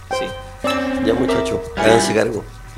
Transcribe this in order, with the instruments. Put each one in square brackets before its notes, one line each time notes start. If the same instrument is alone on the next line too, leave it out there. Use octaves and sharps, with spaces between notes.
[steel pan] C5 G5
[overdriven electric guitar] C4 C#4 [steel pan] D5 E6
[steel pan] A#4 [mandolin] E5 D6 E6
[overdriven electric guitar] G3 E4 [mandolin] F#5 G#5 F6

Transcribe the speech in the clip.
Sí. Ya muchachos, háganse cargo.